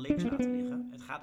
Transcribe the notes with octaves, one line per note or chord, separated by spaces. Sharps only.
D4
F3
A#3
C#4
B3